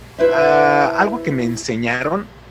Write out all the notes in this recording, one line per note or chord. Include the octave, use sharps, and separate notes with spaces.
E4 B4 C5 E5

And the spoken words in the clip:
ah, algo que me enseñaron